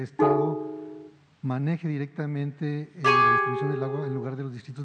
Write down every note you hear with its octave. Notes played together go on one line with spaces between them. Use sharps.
D#4 F#4 G#4 A4 E5 G#5
G4 G#4 G#5 C#6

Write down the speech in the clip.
Estado maneje directamente eh, la distribución del agua en lugar de los distritos